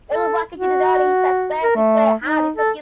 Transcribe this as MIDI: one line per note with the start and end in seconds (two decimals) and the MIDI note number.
0.11 0.40 69
0.58 1.57 66
1.63 1.73 70
1.76 2.13 57
2.24 2.49 63
2.57 2.70 69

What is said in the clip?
Eu não vou aqui te dizer, olha, isso é certo, isso é errado, isso aqui